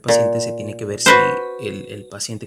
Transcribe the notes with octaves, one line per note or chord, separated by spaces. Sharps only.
A#2
F#4 B4 C5